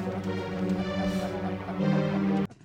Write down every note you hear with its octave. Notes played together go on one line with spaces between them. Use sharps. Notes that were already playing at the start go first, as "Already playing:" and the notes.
Already playing: G2 F#3
A#4
D5
G2 D#3 G3 C5